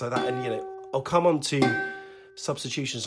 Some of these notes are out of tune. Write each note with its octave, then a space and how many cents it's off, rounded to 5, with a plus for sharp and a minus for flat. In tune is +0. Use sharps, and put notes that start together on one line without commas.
G4 -40
G4 -20